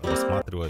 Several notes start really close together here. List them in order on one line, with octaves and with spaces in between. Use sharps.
G3 C4 A#3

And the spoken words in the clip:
рассматривая